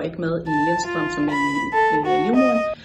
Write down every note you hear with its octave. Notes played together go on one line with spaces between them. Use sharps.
A5
F4
B5
A4
F#4
D#5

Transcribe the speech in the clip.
ikke med i en lindstrøm som ind i øh, livmoderen,